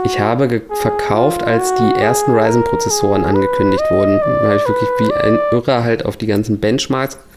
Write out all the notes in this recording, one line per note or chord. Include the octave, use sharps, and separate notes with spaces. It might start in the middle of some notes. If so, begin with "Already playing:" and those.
Already playing: F#4
G#4
F4
F#4
G#4
A#4
G#4
B4
D#5
D5
B4
D5